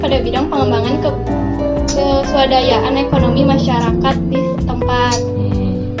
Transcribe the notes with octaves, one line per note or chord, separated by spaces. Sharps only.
F4
G#3
B3
G2
D5
C3
F#4
D2
G2
D#3 F3 A#3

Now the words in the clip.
pada bidang pengembangan ke keswadayaan ekonomi masyarakat di tempat Hmm.